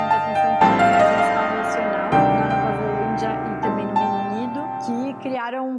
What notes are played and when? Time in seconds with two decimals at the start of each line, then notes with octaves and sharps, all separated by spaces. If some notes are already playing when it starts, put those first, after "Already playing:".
Already playing: G2 D3 D#5 F5 G5 A5
0.11 A5
0.35 G5
0.61 A#1 A2 G3 C4 A5
0.79 F5
0.93 F5
0.99 D#5
1.18 F5
2.11 D2 C3 D#3 G3 D4 G5
2.50 G5
3.63 A#2 G3 C4 D#4 A5
3.96 A5
4.01 G5